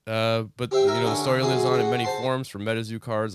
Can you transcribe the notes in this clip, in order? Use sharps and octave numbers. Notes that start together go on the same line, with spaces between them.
G4 C5 E5 G5
A#4 E5
D3 C#4 D4
F#2 C#3 G#4 C6 D#6
F#4
C5 A5 C6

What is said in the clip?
Uh, but the, you know the story lives on in many forms, from MetaZoo cards